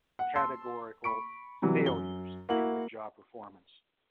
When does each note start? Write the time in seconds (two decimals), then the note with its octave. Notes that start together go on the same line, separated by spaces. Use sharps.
0.19 F#5
0.35 A5 C6 E6
1.04 B5 C#6 D7
1.62 C3 E3 F#3 G3
1.86 F#2 G7
2.49 A#3 E4 F#4 F#7